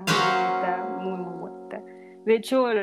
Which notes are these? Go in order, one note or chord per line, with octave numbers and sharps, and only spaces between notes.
F#3 A#3 C#4 B4 C5 F5